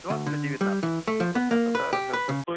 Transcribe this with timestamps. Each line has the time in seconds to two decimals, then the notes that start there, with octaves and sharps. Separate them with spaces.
0.10 D2
0.26 D3
0.61 G3
0.83 E3
1.08 A3
1.20 F3
1.35 B3
1.51 A#3
1.75 B4
1.93 G4
2.13 B4
2.29 C#3